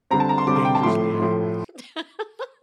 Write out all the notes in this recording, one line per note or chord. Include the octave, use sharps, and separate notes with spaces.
D3 G3 C4 A#5
A5
A#5
C6
D3 G3 C4 D6
C6
G5
A5
A2 F3 A3 C6
A2 F3 A3